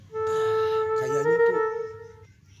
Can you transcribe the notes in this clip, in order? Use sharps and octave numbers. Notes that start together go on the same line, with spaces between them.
A4
A#4
A#4
A4